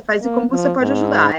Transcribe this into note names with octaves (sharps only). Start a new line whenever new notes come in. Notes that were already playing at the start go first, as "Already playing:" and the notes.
A#3
F3
G#2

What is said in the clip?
faz e como você pode ajudar.